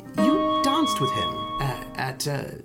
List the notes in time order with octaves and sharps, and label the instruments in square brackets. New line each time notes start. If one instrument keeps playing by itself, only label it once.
[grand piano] D#4 [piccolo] C#6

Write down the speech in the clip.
you danced with him uh, at uh,